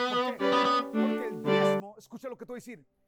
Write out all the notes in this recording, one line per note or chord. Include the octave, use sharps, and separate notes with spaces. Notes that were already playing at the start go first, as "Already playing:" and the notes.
Already playing: B3
G3 C#4 G4 B4 D5
B3
B3
A3 D4 F#4
D3 G3 D4 A4 D5